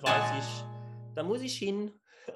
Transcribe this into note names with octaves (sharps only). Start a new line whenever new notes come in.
A#2 G#3 F#5 G#5 A5